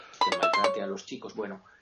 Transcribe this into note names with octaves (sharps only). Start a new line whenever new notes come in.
B5
C#5
E5
C6
C#5